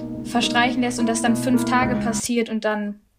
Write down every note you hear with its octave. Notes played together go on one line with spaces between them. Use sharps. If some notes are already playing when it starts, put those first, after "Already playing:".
Already playing: B2 A#3 D#4
C#2
B2 A#3 D#4
B2
A#3 E4
B2
A#3 E4
C#2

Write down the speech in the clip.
verstreichen lässt und das dann fünf Tage passiert und dann